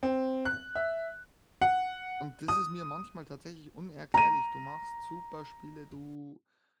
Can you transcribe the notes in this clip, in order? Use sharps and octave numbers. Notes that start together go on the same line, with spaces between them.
C4
F#6
E5
F#5
D#6
A#5 D#7